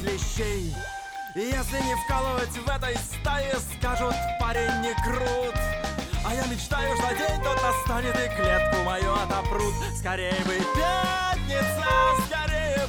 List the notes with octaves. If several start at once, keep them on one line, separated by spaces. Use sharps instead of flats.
G5
A#5
F5
G5
A#5
G5
D#5
F5
A#4
G4
C5
D#5
D#5
F4
A#4
C5
D#5
C5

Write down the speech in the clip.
лещей. И если не вкалывать в этой стае, скажут, парень не крут. А я мечтаю, что день тот настанет и клетку мою отопрут. Скорее бы пятница, скорее